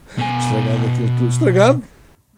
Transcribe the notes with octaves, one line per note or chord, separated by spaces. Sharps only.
B2 G#5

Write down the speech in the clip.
estragado aquilo tudo. Estragado!